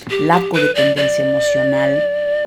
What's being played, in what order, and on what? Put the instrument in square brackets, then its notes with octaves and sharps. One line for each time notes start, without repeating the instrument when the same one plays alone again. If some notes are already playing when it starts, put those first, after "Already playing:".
[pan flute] G4
G4
B4
D5
D5